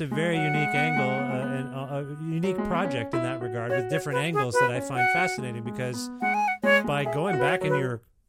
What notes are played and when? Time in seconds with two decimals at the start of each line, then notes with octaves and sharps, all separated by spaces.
0.11 G#3
0.33 F#3 F#5
0.54 G#3
0.75 B3
0.96 G#3
1.18 B3
1.30 G#3
1.42 B3
2.44 F#3
2.58 G#3
2.71 B3
2.85 C#4
3.13 E4
3.41 F#4
3.70 F#4 C#5
3.91 C#5
4.12 B4
4.33 G#4
4.53 F#4 B4
4.75 C#4
4.95 F#4 F#5
5.17 F#4
5.38 G#3
5.65 G#3
5.93 B3
6.21 G#3 F#5
6.34 G#5
6.48 F#5
6.63 G#3 C#5
6.84 G#3
7.05 G#4 E5
7.27 F#5
7.33 F#4
7.38 B4
7.48 C#5
7.61 F#3
7.69 B4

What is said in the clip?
a very unique angle uh, and uh, a unique project in that regard with different angles that I find fascinating because by going back in your